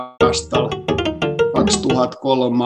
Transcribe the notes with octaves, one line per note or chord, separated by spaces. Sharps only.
D#2 A#4
D3 G#4
F#4
D#2 G#4
F4
D#4
D3 F4
A#4
D#2
G#4
F#4
D#3 F#4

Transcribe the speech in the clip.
aastalla, 2003